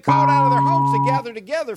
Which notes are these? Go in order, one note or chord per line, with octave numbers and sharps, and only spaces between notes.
C#3